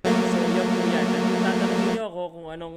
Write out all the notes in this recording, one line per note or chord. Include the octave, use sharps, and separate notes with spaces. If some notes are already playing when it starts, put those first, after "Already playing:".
F#3 A3 A#3